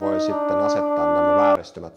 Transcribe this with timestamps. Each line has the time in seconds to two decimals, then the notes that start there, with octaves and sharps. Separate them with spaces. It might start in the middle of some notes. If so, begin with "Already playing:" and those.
Already playing: D#4
0.30 D4
0.77 D4